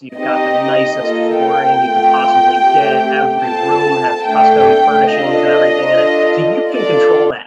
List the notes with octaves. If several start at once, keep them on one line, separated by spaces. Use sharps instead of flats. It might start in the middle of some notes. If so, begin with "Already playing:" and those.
C4 D#4 G4 D#5
A#3 F4 A4 D#5
G5
A3 C4 F4
A3 C4 G4
C4 F4 A4 A5
A3 D4 A4 G5
D4 F4 A4 D#5
D4 F4 A4
D4 F4 A4 D5